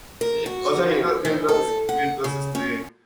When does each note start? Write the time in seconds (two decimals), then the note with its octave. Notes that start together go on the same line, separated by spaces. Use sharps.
0.21 A#4
0.46 F#4
1.25 E3
1.49 A4
1.89 F#5
2.24 C#3
2.55 C#4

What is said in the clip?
sí, pues. O sea, sí, mientras, güey, mientras, este,